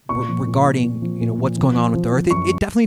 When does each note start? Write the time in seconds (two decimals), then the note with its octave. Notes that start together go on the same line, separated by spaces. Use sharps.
0.09 A#2 C#6
0.28 F3
0.47 A#2
0.65 A#2
0.83 A#2
1.02 F3
1.21 A#2
1.39 F3
1.57 F3
1.75 F3
1.94 F3
2.12 F3
2.31 F#2 C#6